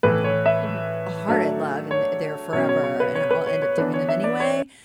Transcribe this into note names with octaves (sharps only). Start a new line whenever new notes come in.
A2 E3 A3 E4 B4
C#5
E5
F#3 A3 D4
C#5
B2 F#3 C#4 C#5
C#5
C#5
B4
C#5
B4
C#5
C#5
E3 B3 D4 B4
C#5
E5
D5
C#5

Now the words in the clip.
You know, a Heart I love and they're forever, and I'll end up doing them anyway.